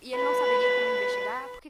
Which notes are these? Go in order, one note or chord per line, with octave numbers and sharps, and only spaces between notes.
B4